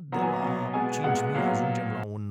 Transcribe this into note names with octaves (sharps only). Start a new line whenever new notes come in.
A#2 F#3 B3 A#5
G#5
A#5
B2 F#3 B3
B2 G#3 B3 G#5
A#2 G#3 B3 F#5
A#2 F#3 B3 F5